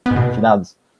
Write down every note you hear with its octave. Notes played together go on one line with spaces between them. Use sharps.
B3
G#2
B2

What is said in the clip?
Finados.